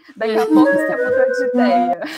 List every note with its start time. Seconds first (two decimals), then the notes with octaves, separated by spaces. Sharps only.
0.23 A4
0.34 A4
0.49 D#4
0.65 C#5
0.77 D#5
0.96 B4
1.12 C5
1.28 B4
1.53 B3
1.69 F5